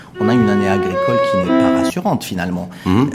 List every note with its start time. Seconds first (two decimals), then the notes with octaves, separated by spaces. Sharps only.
0.17 F#4
0.94 C#5
1.46 C4 E4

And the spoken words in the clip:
on a une année agricole qui n'est pas rassurante finalement, mhm.